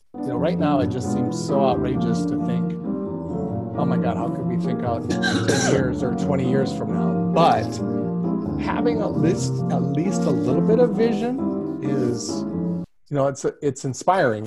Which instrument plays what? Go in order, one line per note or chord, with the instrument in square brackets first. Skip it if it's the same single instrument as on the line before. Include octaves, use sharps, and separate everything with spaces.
[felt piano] B3 D4
F2
D3 F#3
B2
G#3 B3 D4 F4
E3
G#3 C4 E4 G4
D2
C#3 F3 A#3
D3
F3 A#3
D#3
G3 C4
E2
C#3 F#3 A3
A#2
F3 A#3 D#4
F#2
C#3 E3
F3
A#3 D#4 G#4
B2
F#3 A#3 C#4 F4
A2
F#3 A3 C#4
D2
C#3 F#3 A#3
F#2
C#3 E3 G#3 B3
C#3
F3 A#3 D#4 G4
F3
A3 C4 D#4 G#4
A#2
G3 A#3 D4
F3
G#3 C4 E4 G#4
D2
D3 F#3 A#3 D#4
E2
C3 E3 G3 A#3
C3
F3 A#3
C#3
F3 A#3 C#4 F4
D3
F3 A3 C4 D#4
E3
G3 B3
D#3
G3 C4 E4
D#3
G3 A#3 D4
G#2
D#3 G#3 C#4 E4
F2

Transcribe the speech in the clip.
you know right now it just seems so outrageous to think oh my god how could we think out 10 years or 20 years from now? But having at least at least a little bit of vision is you know it's it's inspiring.